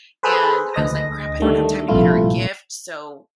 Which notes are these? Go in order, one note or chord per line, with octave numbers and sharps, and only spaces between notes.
G#4 A4 B4 C5
D2 D#5 A#6
D3 D#3 G3 A3
A#1 G2 C3 A3 E4 F4